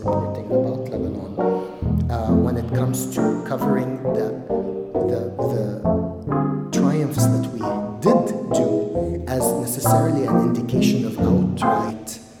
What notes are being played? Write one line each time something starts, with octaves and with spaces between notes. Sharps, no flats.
G2 D3 G3 C4 D#4
A#2 G3 C4
F2 C3 D#3
F#3 B3 D4 F#4 A#4
E2 B2 G#3
F2 C3 F3 A3
B2 G3 C4
F3 A3 D4 G4 A#4
G#3 B3 E4
C3 F3 A3
G3 A#3 D4
G2 D#3 F#3 B3 E4
B2 G#3 C#4
F2 C#3 F3 A3
D3 G3 C4 F4 G#4
C#3 F#3 A#3 D#4
A#2 G3 C4 E4
G#3 B3 D#4 F#4
F3 G#3 C4 F4
C3 E3 G#3 B3 E4
E2 C#3 F3
F#3 A#3 D4
A#2 G3 C4 E4 G4
F3 A#3 D#4 G4
C3 F3 G#3
F#2 D3 F3 A#3 D4
A3 C4 F4 G#4 C5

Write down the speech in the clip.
reporting about Lebanon uh, when it comes to covering the, the, the triumphs that we did do as necessarily an indication of outright